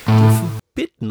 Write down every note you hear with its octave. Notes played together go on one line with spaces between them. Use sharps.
A2